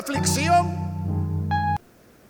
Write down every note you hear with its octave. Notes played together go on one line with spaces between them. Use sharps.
F#2 D#3 F#3 A5
F#2 D#3 G#3
G#5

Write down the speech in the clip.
aflicción?